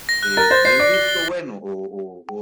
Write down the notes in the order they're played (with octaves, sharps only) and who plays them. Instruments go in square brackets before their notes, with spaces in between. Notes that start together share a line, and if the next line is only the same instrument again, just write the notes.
[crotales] A#6
F#6
[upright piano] A#4 [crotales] A6
[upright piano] C5 [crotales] A6
[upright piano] C5 [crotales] C7
[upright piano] D5 [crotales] A6
[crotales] G7
G7